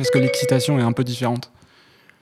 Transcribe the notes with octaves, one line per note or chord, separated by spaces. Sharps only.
B4
C#5
C#5
B4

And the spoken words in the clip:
Est-ce que l'excitation est un peu différente?